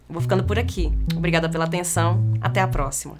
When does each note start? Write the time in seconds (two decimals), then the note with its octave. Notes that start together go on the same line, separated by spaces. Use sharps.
0.19 B2
0.45 F2
0.78 G#1
1.07 E3
1.96 A2
2.45 B2
2.73 D1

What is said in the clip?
Vou ficando por aqui. Obrigada pela atenção. Até a próxima.